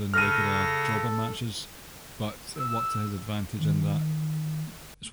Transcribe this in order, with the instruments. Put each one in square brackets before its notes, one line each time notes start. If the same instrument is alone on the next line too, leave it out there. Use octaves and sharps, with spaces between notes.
[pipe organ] C#3 A#6 [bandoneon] A4 [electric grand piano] F6 D#7
[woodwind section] E6
[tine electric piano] D#3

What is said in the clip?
in regular jobber matches, but it worked to his advantage in that it's